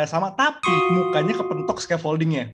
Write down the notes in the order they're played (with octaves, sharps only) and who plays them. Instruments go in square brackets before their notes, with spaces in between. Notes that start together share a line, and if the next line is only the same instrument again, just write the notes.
[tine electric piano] F4 F#4 C6 C#6 D#6